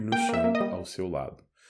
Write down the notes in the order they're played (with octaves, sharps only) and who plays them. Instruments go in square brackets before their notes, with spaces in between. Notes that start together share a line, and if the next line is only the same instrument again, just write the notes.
[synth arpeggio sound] A#3 G5
A#3 E5
A#3
D#5
G3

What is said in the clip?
no chão ao seu lado.